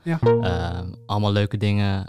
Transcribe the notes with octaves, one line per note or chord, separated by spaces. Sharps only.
A#2 A#4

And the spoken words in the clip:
Ja. Eh, allemaal leuke dingen.